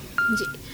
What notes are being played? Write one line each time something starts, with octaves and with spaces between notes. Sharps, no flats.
F6